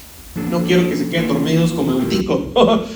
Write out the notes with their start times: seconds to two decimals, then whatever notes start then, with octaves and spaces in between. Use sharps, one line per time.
0.36 F3 A#3 D4 A4
1.17 E3 A#3 F4
1.99 A3 C4 E4 G4 A#4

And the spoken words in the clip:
Y no quiero que se queden dormidos como Eutico.